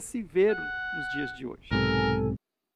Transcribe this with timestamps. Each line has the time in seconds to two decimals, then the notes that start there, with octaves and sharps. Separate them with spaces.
0.49 F#5
1.71 B1 G#2 C3 A4 A#4 G#5